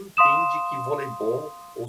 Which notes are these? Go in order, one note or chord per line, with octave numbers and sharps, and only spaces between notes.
F5 C6 D#6 E7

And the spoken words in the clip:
entende que voleibol ou